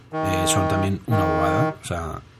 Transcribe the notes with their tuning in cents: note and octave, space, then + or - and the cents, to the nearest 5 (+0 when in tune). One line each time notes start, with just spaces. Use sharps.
D#3 +25
D#3 +15